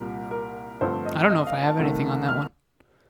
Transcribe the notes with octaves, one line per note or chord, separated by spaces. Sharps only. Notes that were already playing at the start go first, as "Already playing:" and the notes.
Already playing: C2 A#2 G3 A#4
A#4
G2 D3 F3 A3 C4 C5
D#5
D#5
F5
A5
C2 C3 D#3 A3
F6